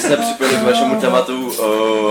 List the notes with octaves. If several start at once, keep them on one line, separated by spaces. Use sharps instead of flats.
A#3
A3
A#3
A3
G3
F#3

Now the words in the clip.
se připojil k vašemu tématu.